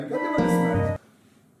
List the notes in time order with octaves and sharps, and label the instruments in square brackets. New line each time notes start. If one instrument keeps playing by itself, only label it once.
[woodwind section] D4 D#4 B5
[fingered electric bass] F3 C4 [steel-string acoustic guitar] A#3
[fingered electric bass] G2 C3 [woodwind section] D4 D#5